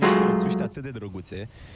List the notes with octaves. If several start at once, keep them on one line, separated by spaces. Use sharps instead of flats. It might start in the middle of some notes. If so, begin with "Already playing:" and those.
F#3 G#3 A3 F4 F#4 G#4